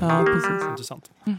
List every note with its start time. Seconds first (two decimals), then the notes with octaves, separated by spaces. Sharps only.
0.10 D#3
0.19 G4
0.26 A#3
0.44 G3
0.61 D#3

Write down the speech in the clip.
Ja, precis. Intressant.